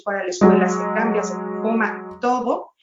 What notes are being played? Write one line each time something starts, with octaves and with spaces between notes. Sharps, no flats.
F#3 G#3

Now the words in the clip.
fuera a la escuela, se cambia, se perfuma, todo